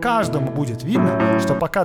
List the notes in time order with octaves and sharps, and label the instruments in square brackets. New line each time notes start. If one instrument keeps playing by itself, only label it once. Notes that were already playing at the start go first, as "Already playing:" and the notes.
Already playing: [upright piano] E3
[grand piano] B2 A3 E4
[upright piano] A2 [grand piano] F#3 C#4 E4
[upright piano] A2